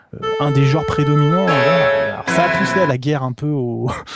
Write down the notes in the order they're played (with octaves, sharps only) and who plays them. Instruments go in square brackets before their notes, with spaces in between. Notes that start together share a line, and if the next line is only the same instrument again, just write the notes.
[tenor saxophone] A4
[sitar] C#3 A3 C#5 [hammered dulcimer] G#5
[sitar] F2 C3 E3 [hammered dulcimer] E4 B4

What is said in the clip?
un des genres prédominants, voilà. Et alors ça a poussé à la guerre un peu au,